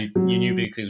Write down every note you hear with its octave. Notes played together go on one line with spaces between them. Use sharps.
F#3